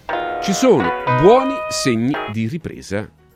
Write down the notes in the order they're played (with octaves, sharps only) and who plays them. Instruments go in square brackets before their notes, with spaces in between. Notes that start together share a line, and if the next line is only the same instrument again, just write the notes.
[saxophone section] E2 B2 [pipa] D#3 F4
[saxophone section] C#3 B4 [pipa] B3 F#4
[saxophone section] D#4 [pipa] B4
[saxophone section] D#5
[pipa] D#3 [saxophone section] F#3 E4 G#4